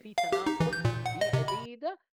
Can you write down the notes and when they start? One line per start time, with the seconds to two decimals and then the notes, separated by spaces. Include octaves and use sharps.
0.18 F5
0.32 G4
0.46 D#4
0.60 E3
0.73 G6
0.85 A#2
1.06 F#5
1.21 D#5
1.33 C3
1.48 B5